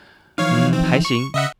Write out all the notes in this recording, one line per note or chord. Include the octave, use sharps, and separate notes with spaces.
E3 F3 D#4 C#5 F5
C4
C#6
C#3 D#5 E5 F#5